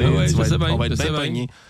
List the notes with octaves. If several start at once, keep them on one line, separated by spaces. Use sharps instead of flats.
E1 C3 D#3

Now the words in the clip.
Ben Tu vas être- bien, on va être bien pogné.